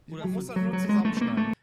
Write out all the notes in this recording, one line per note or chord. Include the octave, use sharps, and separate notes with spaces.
F#3
F#3
F#3
G#3
A3
A3
A#3
A3